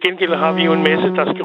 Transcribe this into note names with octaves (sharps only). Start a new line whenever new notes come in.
F#3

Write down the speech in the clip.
gengæld har vi jo en masse, der skal